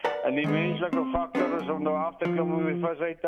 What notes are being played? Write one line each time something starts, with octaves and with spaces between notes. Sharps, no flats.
A#4 B4 D5 F#5 A5
D#3 G#3 B3
C4
B3 C4 D4 G#4 E5
F#2
F3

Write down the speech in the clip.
En die menslike faktor is om nou af te klim om die vis uit te